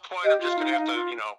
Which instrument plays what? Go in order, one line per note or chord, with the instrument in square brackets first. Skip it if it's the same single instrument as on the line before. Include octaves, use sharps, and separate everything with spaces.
[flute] G4 [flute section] D#5
[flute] F4
[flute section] F5
[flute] D#4
D#4
F4